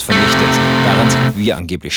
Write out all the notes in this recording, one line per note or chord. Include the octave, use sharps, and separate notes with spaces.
C3 A3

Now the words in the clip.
vernichtet, daran sind wir angeblich